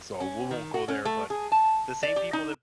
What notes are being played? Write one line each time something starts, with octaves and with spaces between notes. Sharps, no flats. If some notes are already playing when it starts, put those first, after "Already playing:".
C#4
D#3
F#4
C#4
A3
G#4
A5
D5
G4
D#4